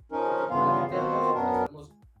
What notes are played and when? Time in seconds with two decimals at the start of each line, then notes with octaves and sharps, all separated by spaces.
0.12 F3 C#4 D#4 A#4
0.50 G2 C#3 E3 B3 F4 F5
0.91 B2 D#3 C4 F4 F#4 C5
1.34 F#2 B3 D4 A#4